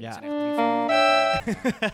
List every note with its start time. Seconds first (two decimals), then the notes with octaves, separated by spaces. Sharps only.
0.23 D4
0.58 A#3
0.89 C#5 E5 G5 E6